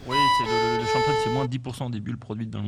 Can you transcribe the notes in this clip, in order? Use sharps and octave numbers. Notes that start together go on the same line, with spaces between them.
B5
A4
A4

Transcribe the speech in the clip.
Oui, c'est le, le, le champagne, c'est moins de 10% des bulles produites dans le